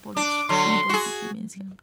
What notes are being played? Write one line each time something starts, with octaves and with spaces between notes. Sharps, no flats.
D4 D6
D3 F#3 C6
F#4 G#4